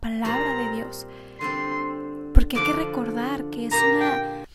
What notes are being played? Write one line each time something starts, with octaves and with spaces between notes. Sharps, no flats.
A#2 G3 C4 A#5
D3 G3 C4 C6
D3 F3 D4 D6
A#2 A#3 G4 A#5
G5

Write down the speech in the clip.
palabra de Dios. Porque hay que recordar que es una